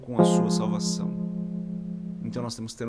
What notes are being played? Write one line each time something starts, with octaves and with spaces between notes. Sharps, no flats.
F3 G#3